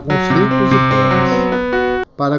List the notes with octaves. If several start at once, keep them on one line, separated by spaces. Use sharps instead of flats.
F#3
C3
C4
C3
C4
F#3
B3
B3
F#4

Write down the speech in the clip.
com os ricos e pobres, para